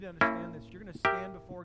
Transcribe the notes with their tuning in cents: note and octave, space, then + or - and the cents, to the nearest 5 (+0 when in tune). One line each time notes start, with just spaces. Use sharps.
A#3 -30 C#4 -10 E4 +0
G4 +0 A#4 +0 E5 +0